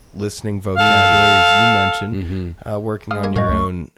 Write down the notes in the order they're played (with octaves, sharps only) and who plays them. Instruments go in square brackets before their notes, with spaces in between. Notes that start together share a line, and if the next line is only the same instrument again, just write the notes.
[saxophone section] A4 F5
[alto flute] G#3 [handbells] F5 D#6 F6
[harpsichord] A#3 D#5 G#5
[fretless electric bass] A2 [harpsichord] F#4 F5 G#5 [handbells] A#4 D#5 [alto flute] C#6
[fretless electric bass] C#2 A3